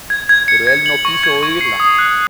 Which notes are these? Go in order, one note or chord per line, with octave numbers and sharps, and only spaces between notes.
G#6
G#6
C#7
G#6
F#7
C#6
G#6
C#6
C7
D#6
F#6